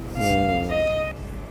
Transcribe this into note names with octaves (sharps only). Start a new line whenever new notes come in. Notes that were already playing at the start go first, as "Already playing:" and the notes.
F5
D#5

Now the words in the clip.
うん。